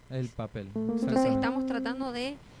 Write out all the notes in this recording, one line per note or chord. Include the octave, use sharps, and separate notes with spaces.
A3
A#3
C4
C4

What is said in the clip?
El papel. Entonces estamos tratando de